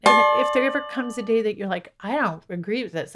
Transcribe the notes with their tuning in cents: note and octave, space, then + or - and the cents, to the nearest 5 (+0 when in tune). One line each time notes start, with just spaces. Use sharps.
D5 +20 A5 -25 C6 +35